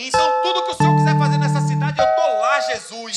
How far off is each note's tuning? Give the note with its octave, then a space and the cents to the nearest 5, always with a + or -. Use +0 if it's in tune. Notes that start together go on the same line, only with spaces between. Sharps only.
C5 -40 A5 -25 E6 +0
D3 +15 F#3 +20 A5 +0
D#5 +35 F#5 +35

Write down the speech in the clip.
Então, tudo que o Senhor quiser fazer nessa cidade, eu tô lá, Jesus.